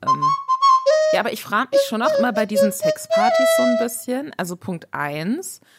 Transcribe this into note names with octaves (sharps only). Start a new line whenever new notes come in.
C6
C6
C#6
C6
C#6
C6
C#5
D#5
C#5
D#5
C#5
D#5
C#5
D#5
E5
F#5
E5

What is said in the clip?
Ähm, ja, aber ich frage mich schon auch immer bei diesen Sexpartys so ein bisschen. Also Punkt eins,